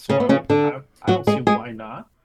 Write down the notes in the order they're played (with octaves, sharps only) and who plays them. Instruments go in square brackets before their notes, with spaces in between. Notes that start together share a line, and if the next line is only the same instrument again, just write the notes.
[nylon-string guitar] C#3 C#4
B3
C#3 C#4
D3 D4
F#3 F#4
G#3 G#4
G#3 G#4